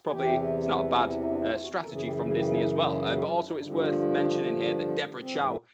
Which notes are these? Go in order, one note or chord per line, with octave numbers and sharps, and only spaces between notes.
G#4
E2 C3 E3 G4
F4
E4
D#4
D4
E4
F4
F#4
A#4
F#2 C#3 E3 A4
G#4
G4
G#4
G#4
G4
F4
D#4
E4
D#4
E4
F#4
F4
E4
D#4
G2 D3 F3 D4
C4
B3
A#3
G#3
A3
G#3
G#3
A3
A#3
B3
A#3
C4
G#2 E3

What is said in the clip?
probably it's not a bad uh, strategy from Disney as well. Uh, but also, it's worth mentioning here that Deborah Chow